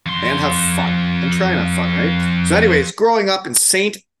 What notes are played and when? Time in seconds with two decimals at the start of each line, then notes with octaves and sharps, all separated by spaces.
0.06 F2 C6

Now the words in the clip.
And have fun. And try and have fun, right? So anyways, growing up in St.